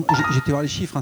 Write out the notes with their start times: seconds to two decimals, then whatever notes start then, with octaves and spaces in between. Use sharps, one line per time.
0.09 A5
0.14 F6
0.19 A#6
0.24 D#6